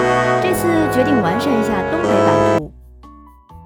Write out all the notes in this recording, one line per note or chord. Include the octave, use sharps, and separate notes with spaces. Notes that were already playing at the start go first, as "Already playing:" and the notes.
Already playing: B2 A3 D#4 F#4
G#2 E3 G#3 C#4 F#4
F#2 C#3 G#3 C#4
G#2 F#3 A3 E4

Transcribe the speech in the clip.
这次决定完善一下东北版图。